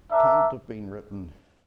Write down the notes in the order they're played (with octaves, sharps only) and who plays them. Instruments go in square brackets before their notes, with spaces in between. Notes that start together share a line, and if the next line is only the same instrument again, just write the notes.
[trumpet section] D4 A#4 E5